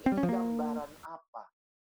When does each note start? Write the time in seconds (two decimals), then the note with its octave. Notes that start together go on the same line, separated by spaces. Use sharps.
0.06 C4
0.12 G3
0.18 C#4
0.23 F3
0.29 A#3